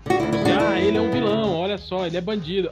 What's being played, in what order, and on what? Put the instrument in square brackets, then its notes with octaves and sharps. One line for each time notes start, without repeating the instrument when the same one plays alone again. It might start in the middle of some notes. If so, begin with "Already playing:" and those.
[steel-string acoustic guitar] D3 F#4
D2 E4
E4
G#3 D4 F#4
E3 E4
F#2
B3
C#3
D2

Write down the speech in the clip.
Tipo assim, ah, ele é um vilão, olha só, ele é bandido.